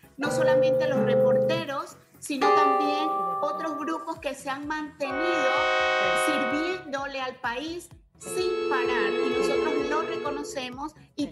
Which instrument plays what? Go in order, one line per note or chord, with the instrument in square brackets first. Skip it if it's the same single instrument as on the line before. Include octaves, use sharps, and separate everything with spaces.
[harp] D#2 C3 B4 F5
C3 G#3 B3 A4
[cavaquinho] G4 G#4 C5 D5
[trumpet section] C4 D#4 F#4 D#5
[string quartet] B3 F4 G#4 A4 C#6 E6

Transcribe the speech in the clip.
no solamente los reporteros, sino también otros grupos que se han mantenido Sí. sirviéndole al país Sí. sin parar. Y nosotros lo reconocemos y Sí.